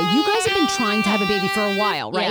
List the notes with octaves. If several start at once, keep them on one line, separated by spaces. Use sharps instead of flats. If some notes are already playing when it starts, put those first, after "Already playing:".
Already playing: G#4
F#4
G4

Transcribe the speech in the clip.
You guys have been trying to have a baby for a while, right?